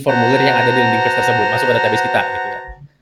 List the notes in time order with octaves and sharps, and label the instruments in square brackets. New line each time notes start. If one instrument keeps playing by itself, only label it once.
[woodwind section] F#4 B4 C5 F#5 A5 A#5